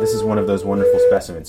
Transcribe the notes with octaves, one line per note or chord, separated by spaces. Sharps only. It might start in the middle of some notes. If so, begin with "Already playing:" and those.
Already playing: A4
B4
B4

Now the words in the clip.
This is one of those wonderful specimens.